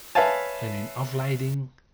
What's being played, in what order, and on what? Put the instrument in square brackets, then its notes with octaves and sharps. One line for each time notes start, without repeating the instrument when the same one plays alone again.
[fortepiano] B4 C#5 E5 F5 G#5 A5